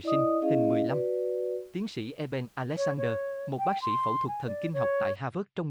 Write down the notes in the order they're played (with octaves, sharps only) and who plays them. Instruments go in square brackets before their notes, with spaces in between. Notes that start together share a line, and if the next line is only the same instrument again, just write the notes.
[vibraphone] E4 D5 D#5 D#6
C#4 E4 G#4 D#5 F5
F#4 B4 D5
[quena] C#5
C#5
G5
C6
G#5
D5
C#5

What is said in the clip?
sinh, hình 15. Tiến sĩ Eben Alexander, một bác sĩ phẫu thuật thần kinh học tại Harvard trong